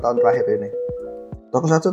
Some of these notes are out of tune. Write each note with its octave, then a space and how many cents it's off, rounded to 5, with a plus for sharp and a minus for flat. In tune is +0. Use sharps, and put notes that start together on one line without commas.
B4 -15
B4 -10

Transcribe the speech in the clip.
tahun terakhir ini. Tokusatsu